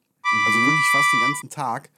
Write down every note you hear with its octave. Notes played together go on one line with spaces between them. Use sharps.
B5 D6